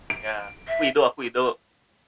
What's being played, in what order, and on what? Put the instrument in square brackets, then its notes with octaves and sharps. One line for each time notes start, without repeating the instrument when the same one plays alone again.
[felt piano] D7
[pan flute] E5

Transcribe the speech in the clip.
Ya, aku Ido, aku Ido.